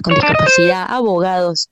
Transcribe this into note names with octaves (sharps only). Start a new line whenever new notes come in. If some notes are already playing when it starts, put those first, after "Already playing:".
C#5
D4
D#5
C5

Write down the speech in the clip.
con discapacidad, abogados.